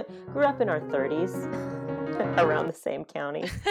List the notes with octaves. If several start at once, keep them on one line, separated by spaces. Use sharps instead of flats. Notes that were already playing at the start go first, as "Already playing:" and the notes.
Already playing: C#5
F#3
C2
C3 C5
C3
C3 G#4
A#4
F#3 C5
A#4
C3 F#4
F#3 C#4
D#4
C2 C#4
D#3
D#3 C#4
C#4
D#3 D#4
F4
C2 C#4
D#4
F#3 G#4
A#4